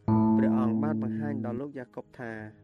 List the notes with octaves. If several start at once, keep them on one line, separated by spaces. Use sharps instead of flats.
A2